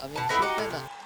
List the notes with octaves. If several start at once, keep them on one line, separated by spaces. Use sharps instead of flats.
B2 A5
A3 B3 D#4 E4
D#4 F#4 G4
A2
C3